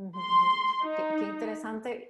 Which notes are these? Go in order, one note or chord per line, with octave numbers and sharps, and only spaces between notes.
C6
D#4